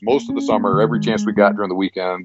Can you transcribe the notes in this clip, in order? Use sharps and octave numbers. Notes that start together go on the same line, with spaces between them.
A#3
C#4
A#3
D#3
G#3
G#3
G#3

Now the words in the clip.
most of the summer, every chance we got during the weekend.